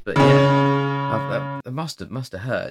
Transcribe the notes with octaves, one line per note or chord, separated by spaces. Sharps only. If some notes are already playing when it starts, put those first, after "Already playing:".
C#3 C#4